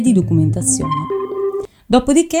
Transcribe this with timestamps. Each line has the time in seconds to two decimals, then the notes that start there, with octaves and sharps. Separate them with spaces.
0.06 F#3
0.22 A2
0.61 C4
0.81 C6
1.10 G4
1.31 G4